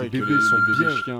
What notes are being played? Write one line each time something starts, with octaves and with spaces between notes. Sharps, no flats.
F6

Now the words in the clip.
Ouais, bébés les, sont les bébés bien chiens,